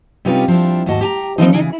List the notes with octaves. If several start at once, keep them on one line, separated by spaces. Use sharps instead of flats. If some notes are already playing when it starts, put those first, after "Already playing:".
C3 G3 C#4 D#4 F4 B4
F3 C4 D4 E4
D#2 G#2 F#4 D#5 A5
G4 G#5 A#5
E3 F3 A#3 C4 D#4
C#3 E3 G#4